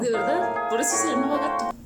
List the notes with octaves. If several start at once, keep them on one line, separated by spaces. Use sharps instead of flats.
A2 A#4 D#5 F5
A#3 E5 G#5
G#4
A2 F#4 C#5 G5
F#4 C5 F5 G5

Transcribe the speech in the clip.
De verdad, por eso se llamaba gato.